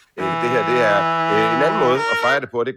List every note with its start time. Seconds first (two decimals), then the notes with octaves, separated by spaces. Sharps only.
0.20 E3
1.97 A#4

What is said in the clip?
Øh, det her, det er øh, en anden måde at fejre det på, det kan